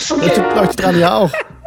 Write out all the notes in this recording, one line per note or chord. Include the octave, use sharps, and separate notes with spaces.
D4
F4
F#4
A#4
G#4